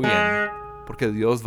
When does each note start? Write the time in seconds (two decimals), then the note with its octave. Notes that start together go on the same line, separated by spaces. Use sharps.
0.04 G#3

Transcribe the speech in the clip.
bien, porque Dios